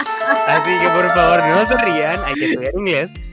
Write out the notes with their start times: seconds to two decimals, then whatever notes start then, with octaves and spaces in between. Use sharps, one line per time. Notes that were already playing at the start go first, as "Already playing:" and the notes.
0.06 A4
0.20 E5
0.35 A4
0.49 A#5
0.64 A4
0.79 E5
0.95 D5
1.09 F5
1.24 D5
1.39 A#5
1.54 D5
1.69 F5
1.84 D5
1.99 F5
2.14 D6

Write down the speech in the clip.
Así que por favor, no se rían, hay que estudiar inglés.